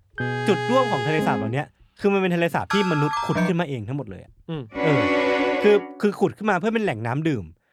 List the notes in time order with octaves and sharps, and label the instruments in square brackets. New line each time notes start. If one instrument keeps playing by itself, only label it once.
[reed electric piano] B2 G6 [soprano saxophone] G#4
[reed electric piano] G#3 C4
[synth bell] A5 D6 E6 F6 G#6
A#5 D6
F3 F#3 D#5 G6 C#7
[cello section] C#4 D4 F#4 B4 C#5 D5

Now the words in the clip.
จุดร่วมของทะเลสาบเหล่าเนี้ยคือมันเป็นทะเลสาบที่มนุษย์ขุดขึ้นมาเองทั้งหมดเลยอะอืมเออคือคือขุดขึ้นมาเพื่อเป็นแหล่งน้ำดื่ม